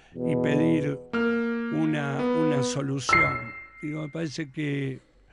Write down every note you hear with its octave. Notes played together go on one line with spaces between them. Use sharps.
E2 B2
A#3 F6
B3
E6 C7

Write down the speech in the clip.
y pedir una, una solución. Digo, me parece que